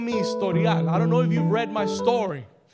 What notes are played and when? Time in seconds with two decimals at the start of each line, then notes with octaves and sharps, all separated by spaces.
0.12 A3 B4
0.53 E3
0.95 E3
1.37 D4
1.78 G3 A4
1.99 B4